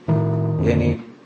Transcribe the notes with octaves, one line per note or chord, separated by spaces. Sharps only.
A2 D#3
F2 D3